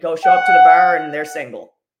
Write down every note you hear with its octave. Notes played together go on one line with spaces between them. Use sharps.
F#5